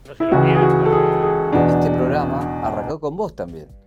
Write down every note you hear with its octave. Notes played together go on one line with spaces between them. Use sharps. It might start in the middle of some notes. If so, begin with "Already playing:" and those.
E4
C#2 C#3 E3 F#4
G#4
F#4
A4
G#4
G#4
E2 B2 D4